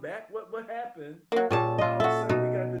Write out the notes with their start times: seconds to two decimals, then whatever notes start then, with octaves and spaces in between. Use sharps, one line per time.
1.32 F#3 A#3
1.51 A#2 G3 C#4 G#4 A5
1.78 F4 D#5
2.00 F#4 A4 E5
2.29 B2 D#4